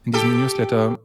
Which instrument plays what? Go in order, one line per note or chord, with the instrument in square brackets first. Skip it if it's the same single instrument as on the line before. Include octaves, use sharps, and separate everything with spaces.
[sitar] G4 A4